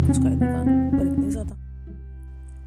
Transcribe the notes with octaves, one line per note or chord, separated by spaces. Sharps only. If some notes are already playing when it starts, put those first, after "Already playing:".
Already playing: E2 C3
C#4
C4
B3
C4
C#4
C#4